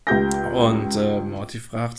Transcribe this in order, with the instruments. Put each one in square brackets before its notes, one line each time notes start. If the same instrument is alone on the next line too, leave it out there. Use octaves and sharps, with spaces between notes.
[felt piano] C#2 G4 G6 A#6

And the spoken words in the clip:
Und äh, Morty fragt